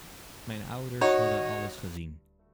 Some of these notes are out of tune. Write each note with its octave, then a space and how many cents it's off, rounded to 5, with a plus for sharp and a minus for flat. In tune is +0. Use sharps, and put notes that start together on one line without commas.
D#4 -15 F#4 +0 C#5 -25